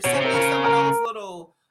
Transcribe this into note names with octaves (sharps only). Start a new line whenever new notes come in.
B2 C#5
C#3 C5
C3 A#4
C#3 A#4
A#4